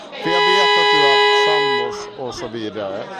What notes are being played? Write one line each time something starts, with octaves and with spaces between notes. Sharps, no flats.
G#4 B5